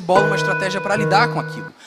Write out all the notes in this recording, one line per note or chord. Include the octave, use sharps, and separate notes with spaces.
D#3 B4
D#3